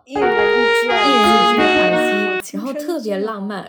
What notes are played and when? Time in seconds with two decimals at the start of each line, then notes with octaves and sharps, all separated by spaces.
0.15 G#4
0.22 F#4 A#4
0.38 G#4
0.89 F#4 G#4
1.24 F4
1.58 D#4 F#4
1.75 D#4
1.91 F#4